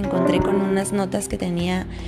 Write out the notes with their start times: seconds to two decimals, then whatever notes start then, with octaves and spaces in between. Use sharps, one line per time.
0.04 C#4
0.14 C3
0.25 D4
0.36 F#3
0.46 G3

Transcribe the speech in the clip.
encontré con unas notas que tenía